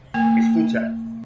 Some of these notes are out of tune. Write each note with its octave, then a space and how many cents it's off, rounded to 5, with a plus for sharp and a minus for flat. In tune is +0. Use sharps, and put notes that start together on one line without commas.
A#3 -40 G#5 -25